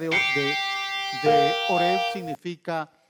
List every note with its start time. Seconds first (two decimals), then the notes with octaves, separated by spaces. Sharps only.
0.12 G4 C7 C#7
1.26 A#4 F5